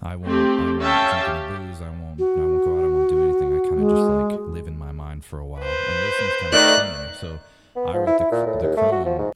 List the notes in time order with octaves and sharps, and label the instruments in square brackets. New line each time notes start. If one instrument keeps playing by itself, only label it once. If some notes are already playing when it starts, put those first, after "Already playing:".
[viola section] A3 C4 G4
C#4 C#5 E5 F5 G5 A5
G4
[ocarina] F#4
[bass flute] G#3
[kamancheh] B4 C5
[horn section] D#3 A3 [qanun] D5 [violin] F#6
[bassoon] B3
F3
E4
E4
A#2
A2
D#2
A3
F#4
F3
G#2